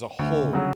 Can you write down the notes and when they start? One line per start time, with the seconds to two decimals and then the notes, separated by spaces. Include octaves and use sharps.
0.19 D2 D3 D4
0.42 C#3 C#4
0.53 C#3 F#3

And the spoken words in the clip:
a whole,